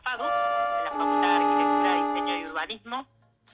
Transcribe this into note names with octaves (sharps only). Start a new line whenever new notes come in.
D5 F5
D4 G#4